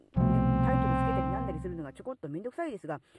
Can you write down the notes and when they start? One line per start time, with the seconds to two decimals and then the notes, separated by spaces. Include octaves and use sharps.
0.17 C2 B2 F3 A3 C4